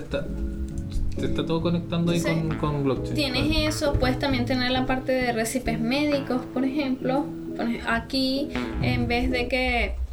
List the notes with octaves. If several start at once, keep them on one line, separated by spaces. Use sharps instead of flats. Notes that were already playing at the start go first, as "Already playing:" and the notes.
Already playing: C#3 E3 G#3
E3 G#3 C#4
F#2 C#3
E3 G#3 C#4
G#2 C#3
E3 G#3 C#4
G#2
A2 A3
B2 D#4 G#4 B4
B2 A3
A2
G#2
A2
B2 D#4 G#4 B4
A2
B2
A2 A3
B2 D#4 G#4 B4
C#3 A3
D#3 D#4 G#4 B4
G#2
A2 E3
B3 E4 G#4 D#5
E3
B3 E4 G#4 D#5
G#2 E3
B3 E4 G#4 D#5
B2
A2
G#2
F#2 E3
B3 E4 G#4 D#5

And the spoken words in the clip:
está, se está todo conectando ahí Entonces, con, con blockchain. Tienes claro. eso, puedes también tener la parte de recipes médicos, por ejemplo. Aquí, en vez de que